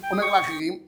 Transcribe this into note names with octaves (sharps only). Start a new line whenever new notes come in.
G5
D#6
C#6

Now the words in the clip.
אומר לאחרים,